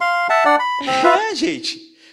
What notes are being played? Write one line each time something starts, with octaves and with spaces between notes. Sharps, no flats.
F5 C6
E5 F#5 A5
D4 D5 F#5
B5
C4
F4 B4 E5